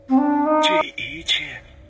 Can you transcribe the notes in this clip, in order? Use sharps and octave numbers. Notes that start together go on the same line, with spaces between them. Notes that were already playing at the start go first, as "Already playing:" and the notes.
C4
D4
D#4